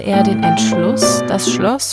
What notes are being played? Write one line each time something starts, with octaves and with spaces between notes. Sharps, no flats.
A2 G5
G5
A2
C5
B2 D5
B2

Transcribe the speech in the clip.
er den Entschluss, das Schloss